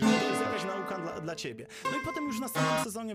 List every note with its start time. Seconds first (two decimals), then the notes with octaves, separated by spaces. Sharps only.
0.02 A3 B3 C4 D4
1.85 C5
2.55 D#3 C4 D#4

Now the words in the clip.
rzeczy To jest słuchać. jakaś nauka dla, dla ciebie. No i potem już w następnym sezonie,